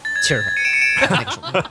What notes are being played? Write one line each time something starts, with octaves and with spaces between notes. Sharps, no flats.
A6
G#6
A6
C#7 D#7
D7 E7
C#7 D#7
D7 E7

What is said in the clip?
七十分。那个数字，